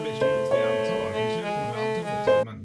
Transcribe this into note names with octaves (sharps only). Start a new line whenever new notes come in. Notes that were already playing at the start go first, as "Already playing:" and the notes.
Already playing: A3
C5
A3 C#5
A3
G#3
A3
G#3
C5